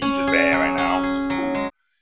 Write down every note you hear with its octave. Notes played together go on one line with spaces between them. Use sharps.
C#4
G#4
F#3
C#4
G#4
F#3
G#3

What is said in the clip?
You just bad right now. That's cool.